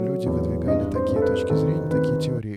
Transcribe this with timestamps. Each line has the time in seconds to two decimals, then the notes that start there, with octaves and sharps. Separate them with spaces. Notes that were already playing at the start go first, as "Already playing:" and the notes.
Already playing: F#3 A3
0.26 E2
0.67 G2 D#5
0.95 C5
1.08 G2
1.16 A4
1.22 B4
1.50 D#3 A4
1.91 D#3 B4